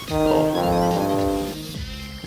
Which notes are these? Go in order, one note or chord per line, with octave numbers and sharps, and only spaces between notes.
D#3
F2
G2